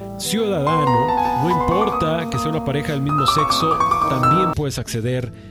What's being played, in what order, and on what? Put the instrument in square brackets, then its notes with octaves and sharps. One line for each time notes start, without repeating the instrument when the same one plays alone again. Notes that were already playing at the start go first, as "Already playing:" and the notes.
Already playing: [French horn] G3
B3
[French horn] B3 [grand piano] C6
[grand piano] A#5
A5
G#5
A5
B5
C6
C#6
D6
[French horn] A#3 [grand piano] D#6
[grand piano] D#6
D#6
E6
D6
C#6
D6
[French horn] E3 [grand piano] D#6
[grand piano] D6
C#6
D6
[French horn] D#3 [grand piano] D6
[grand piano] E6